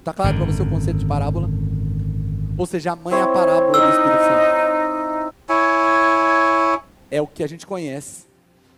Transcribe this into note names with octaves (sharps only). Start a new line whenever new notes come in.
G#1 F#2 D3
C4 E4 C#5
D#4 E6
E4 C#5 G#5